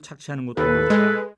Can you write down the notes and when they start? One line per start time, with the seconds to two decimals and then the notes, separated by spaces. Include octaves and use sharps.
0.57 D#2 A4 B4
0.90 G#3